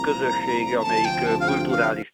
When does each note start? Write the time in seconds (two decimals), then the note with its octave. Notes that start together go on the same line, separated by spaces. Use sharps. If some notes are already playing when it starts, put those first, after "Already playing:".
Already playing: C2 A#2 F3 C4 A#5
0.79 A#5
0.83 D2 C3 F3 A5
1.05 G5
1.27 A5
1.40 F5
1.48 G5
1.70 F5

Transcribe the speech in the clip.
közösség, amelyik kulturális